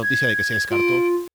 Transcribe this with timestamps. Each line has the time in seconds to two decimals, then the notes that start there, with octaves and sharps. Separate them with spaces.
0.02 G#6
0.71 F4 D7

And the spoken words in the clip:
noticia de que se descartó